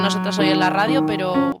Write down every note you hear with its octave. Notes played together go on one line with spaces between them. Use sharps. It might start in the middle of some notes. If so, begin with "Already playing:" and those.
Already playing: F#3
D#3
D#3
C#4